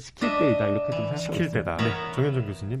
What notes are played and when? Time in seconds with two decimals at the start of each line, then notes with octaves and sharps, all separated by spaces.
0.21 D4 D#5 E5
0.92 E3
1.79 B3 A#4 B4 C#5 E5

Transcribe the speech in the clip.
식힐 때이다 이렇게 좀 생각하고 식힐 있습니다. 때다. 네. 정현정 교수님